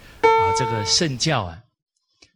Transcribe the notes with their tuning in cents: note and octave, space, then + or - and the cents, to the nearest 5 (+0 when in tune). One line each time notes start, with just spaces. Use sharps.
A4 +35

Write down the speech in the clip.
哦，这个圣教啊，